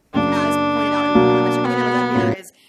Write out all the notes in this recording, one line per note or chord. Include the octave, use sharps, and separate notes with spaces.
F#2 C#3 F#3 A#3 D4
B2 F#3 A#3
B3
A2 F#3 A#3 C#4 F4